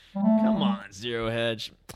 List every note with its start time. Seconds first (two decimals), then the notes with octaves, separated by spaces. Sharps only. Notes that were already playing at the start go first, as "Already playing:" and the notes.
0.15 G3
0.23 A3
0.38 A3
0.54 G3